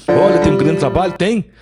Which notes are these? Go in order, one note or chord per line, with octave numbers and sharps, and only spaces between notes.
D3 F3
F3
G3